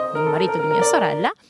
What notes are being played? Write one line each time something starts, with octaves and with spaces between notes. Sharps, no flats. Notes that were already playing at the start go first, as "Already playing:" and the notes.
Already playing: C5 D#5
A#4
A4
A4
A#4
A#4
A#4
D5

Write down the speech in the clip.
quindi il marito di mia sorella,